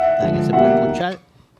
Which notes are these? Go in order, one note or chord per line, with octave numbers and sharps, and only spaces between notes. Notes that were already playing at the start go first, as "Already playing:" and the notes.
Already playing: E5 F#5
D3 F3 G#3
B2 G3 A#3 E5 F#5
D#3